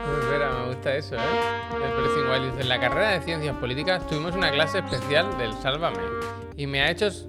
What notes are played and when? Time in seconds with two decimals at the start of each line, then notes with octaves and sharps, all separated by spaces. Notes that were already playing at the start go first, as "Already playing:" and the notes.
Already playing: A#3
1.17 A#3
1.70 A#3
2.74 C#4
3.26 D4
3.78 C#4
4.31 C#4
4.83 C4
5.88 A#3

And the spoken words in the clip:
Pues espera, me gusta eso, ¿eh? Del Breathing Wild dice, en la carrera de ciencias políticas tuvimos una clase especial del Sálvame y me ha hecho